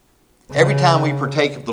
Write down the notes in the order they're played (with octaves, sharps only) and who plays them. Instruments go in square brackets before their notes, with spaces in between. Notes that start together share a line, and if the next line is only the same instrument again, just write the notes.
[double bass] C#3